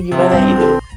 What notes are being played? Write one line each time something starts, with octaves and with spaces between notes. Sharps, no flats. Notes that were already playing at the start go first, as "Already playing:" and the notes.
C3 F3
G2 C4
D3 F3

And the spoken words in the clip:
gimana gitu loh